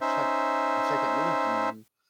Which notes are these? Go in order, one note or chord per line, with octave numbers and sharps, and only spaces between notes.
C#4 D#4 C5 E5